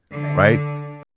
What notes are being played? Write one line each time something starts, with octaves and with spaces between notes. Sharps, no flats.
D3